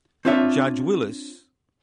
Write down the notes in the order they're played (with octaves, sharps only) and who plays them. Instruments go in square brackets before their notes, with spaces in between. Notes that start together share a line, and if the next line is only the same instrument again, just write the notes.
[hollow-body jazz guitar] C4 D4 F4 C#5 E5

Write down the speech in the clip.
Judge Willis'